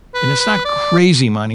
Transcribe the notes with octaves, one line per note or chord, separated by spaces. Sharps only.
B4
B4
D5